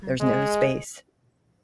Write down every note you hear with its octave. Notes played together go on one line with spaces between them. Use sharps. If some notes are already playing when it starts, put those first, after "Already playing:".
G#3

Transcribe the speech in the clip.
There's no space.